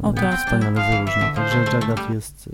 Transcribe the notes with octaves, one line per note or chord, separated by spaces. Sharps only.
B3 G5
C4
D4
E4
F3 F5
E3
E3 E5
D3
F3 C5
A3
A3
A3
G3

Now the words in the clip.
o, tak, wspaniale tak. wyróżnia. Także Jagat jest,